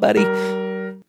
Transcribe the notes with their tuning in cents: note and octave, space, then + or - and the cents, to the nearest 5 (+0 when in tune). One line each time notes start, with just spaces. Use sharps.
G3 -40 A#4 +5